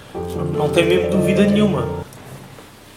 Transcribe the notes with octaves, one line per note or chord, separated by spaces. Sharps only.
F2 G4
D3 F3
F2 A4
G4
D3 F3
A4
F2 C5
D5
D3 F3 D#5
D5
F2 C5
D3 F3
F2 A#4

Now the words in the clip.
não, não tem mesmo dúvida nenhuma.